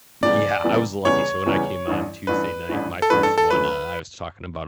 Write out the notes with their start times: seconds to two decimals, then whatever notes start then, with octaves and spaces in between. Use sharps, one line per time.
0.22 E2 C#3 E3 G3 B3 D5
0.64 E2 C#3 E3 G3 B3
1.05 E2 C#3 E3 G3 B3 C#5
1.46 E2 C#3 E3 G3 B3
1.87 A1 G2 E3
2.27 A1 G2 E3 B4
2.69 A1 G2 E3
3.02 A4
3.10 A1 G2 E3 B4
3.23 A4
3.38 A4
3.51 F#2 D3 F#3 A3 B4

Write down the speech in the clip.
Yeah, I was lucky. So when I came on Tuesday night, my first one, uh, I was talking about